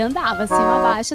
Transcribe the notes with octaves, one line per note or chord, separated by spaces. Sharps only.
F5
F#3 D#4 C#5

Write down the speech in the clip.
andava acima abaixo